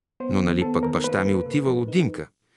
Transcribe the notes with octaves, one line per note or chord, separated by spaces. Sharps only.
B3 C5
D#3
B3 A4
D#3 A#4
A#3 B4
A#3
C3
F3
D#4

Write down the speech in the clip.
Но нали пък баща ми отивал от Димка,